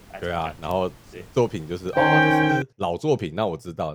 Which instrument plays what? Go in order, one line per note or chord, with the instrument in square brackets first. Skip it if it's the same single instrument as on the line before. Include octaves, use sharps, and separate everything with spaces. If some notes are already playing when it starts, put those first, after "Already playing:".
[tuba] D#3 [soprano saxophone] C#4 [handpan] C5 [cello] G5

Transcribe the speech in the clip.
对啊，然后作品就是哦，这是老作品，那我知道。